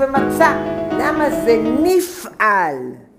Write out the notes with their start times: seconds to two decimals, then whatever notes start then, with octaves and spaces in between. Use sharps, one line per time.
0.15 G#2 D#3 G#3 B3 D#4 F#4
0.41 E4 G#4
0.66 E4
0.78 E4
0.90 D#4 F#4
1.04 E4
1.16 D#4
1.32 E4
1.49 D#4
1.65 D#4